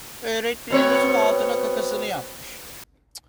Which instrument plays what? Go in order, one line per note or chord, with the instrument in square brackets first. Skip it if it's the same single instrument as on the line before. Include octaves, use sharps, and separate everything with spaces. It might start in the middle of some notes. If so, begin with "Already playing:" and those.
[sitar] B2 C4 C#5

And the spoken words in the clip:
öğretmenim Yusuf altına kakasını yapmış.